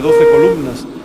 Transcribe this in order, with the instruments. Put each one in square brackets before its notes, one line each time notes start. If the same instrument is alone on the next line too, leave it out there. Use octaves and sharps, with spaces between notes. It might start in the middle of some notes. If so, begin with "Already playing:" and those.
[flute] A#4